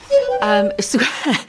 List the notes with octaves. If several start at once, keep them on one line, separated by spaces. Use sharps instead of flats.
C#5
B4
G5
D5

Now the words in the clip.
Ehm um, so